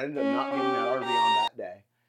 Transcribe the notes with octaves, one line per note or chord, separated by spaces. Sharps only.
C#4
G4
A#5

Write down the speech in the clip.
I ended up not getting that RV on that day.